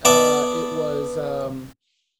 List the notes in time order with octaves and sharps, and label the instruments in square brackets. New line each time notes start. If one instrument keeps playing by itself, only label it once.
[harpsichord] B3 D5 E5 A5